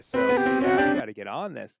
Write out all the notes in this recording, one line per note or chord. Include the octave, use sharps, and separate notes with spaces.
C4 B4
B3
G4
C4
C#4 F#4
D4 G4